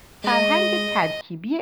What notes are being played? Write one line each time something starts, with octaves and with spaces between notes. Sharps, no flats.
G#3 D#5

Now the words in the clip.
فرهنگ ترکیبی